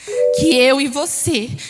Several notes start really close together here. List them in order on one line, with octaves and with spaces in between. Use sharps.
G#4 B4 D5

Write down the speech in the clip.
que eu e você